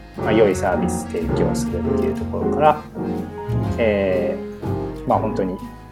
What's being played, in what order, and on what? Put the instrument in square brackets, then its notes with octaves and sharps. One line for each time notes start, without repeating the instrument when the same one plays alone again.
[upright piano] F1 F2 C#3 F3 [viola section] F#3
[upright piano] F2 D#3 F#3 [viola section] A#3
[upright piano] D#2 C#3 F3
C3 D#3 G#3 C4 D#4
D#2 D#3 G#3 C4 F#4
[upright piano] F2 D#3 F#3 A#3 [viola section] G#3
[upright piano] F#2 F3 C4 D#4
[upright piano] C3 F#3 C#4 [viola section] G#3
[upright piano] C2 C3 F3 C4 D#4 [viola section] D#3
[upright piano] A#2 G#3 C4